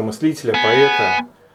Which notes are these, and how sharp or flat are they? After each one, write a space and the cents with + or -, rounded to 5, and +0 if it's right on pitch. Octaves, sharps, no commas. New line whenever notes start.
B3 +0 G#5 +15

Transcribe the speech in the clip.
мыслителя, поэта,